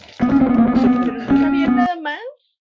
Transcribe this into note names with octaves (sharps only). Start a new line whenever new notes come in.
B3
C#4
C4
B3
A#3
B3
C4
B3
C#4
B3